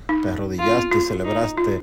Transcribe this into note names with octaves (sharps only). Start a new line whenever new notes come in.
D#4
F4
F4
D#4
F4